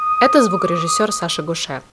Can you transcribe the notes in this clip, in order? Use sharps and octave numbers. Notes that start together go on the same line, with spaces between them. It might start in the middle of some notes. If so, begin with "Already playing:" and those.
Already playing: D#6
D6
D#6
D#6